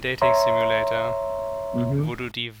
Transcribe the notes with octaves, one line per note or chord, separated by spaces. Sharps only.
C#5 E5 A#5 C6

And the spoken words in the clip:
Dating Simulator, Mhm. wo du die